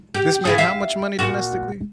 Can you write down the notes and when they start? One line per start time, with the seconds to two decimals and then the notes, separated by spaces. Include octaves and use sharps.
0.14 G4
0.45 C#3 E4 G#4
0.58 E5 F5
1.19 A#2 F#4